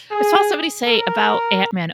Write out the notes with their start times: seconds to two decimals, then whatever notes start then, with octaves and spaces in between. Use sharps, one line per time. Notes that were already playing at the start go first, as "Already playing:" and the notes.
0.11 G#4
0.87 A#4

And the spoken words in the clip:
I saw somebody say about Ant Man.